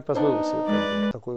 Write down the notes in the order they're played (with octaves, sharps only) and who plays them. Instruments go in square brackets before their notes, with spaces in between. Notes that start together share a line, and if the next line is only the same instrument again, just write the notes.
[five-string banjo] B3 D4 C5 [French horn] D#4
[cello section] G#3 [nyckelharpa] B4 D5